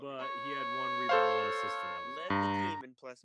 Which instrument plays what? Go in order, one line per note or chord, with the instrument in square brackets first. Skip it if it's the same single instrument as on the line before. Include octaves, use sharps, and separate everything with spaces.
[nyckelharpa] C#5
[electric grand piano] A4 C5 F5
[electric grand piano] G2 [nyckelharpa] A#5